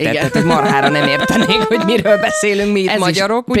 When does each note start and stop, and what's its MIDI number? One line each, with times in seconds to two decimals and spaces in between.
0.20 0.27 72
0.31 0.55 71
0.58 0.88 68
0.90 1.46 72
1.48 1.68 69
1.73 1.95 64
2.05 2.23 75
2.26 2.41 75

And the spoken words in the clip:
Igen. Tehát, hogy marhára nem értenék, hogy miről beszélünk mi itt ez magyarok, is, ugye?